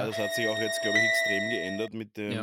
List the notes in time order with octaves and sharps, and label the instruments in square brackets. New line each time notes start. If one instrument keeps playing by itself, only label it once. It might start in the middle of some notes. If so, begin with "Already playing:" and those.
[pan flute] E5 [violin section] A#6
[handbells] B6